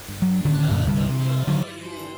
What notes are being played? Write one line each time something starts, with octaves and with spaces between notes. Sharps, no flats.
F#3
D1 D3 D#3 C#4
F#2 A#2 D3
C2 G2 D3 G3
C3
D3 D#3 F#3